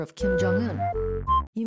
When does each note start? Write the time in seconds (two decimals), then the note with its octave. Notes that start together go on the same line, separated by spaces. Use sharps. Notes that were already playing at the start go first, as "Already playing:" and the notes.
0.20 B1 B4
0.40 G2
0.78 F5
0.94 F#1 A4
1.28 C#2 C6